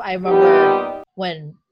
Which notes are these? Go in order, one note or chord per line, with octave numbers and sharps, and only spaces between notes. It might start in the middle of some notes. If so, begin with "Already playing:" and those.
A#2 G3 B3 D#4 G4